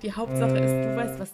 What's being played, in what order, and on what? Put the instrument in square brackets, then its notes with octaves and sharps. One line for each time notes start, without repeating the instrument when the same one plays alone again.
[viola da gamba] C3